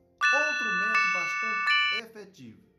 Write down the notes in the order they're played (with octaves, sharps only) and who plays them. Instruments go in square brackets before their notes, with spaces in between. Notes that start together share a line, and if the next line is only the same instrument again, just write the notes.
[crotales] D6 F#6 A6 E7
D6 A6 C#7 E7
D6 A6 D7 F#7